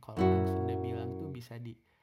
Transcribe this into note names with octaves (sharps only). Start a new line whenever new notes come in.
F#2 E4 F#4